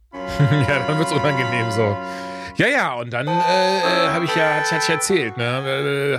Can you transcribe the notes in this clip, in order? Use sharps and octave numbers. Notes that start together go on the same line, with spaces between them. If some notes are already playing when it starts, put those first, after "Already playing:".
F#2 C#4 F4 B5
C5 G5 A5 D#6
C#4 E4 G5 D#6 E6
A4 B4 G5
F#4 F#5
G#5